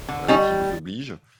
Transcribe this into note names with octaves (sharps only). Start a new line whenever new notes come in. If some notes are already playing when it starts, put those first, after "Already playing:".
D3
G3 C#4 D#4